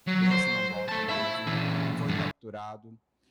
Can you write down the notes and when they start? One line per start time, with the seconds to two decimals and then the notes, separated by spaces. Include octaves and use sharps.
0.07 F#3
0.31 C5
0.89 A3 A5
1.09 E4 E5
1.47 A#2 E3
2.08 G2 D3